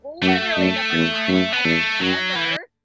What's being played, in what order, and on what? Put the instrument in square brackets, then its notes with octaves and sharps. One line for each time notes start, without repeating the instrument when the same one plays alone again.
[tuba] F#2 [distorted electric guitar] A3
[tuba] F#2
E2
F#2
[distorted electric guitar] B3
[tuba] E2 [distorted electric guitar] A3
[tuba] F#2 [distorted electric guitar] F#3
[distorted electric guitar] E3